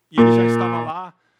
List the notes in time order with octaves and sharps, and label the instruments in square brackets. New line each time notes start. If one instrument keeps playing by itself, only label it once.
[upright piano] A#2